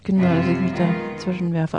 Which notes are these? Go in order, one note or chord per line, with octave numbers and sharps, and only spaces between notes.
F#2 C3 F4 E5
D#3 G#3 B3 F4